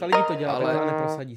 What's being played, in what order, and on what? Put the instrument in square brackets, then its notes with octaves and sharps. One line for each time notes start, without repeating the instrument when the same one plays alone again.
[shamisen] A#4 D#5
[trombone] D#3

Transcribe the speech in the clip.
to... lidí to dělá ale- a neprosadí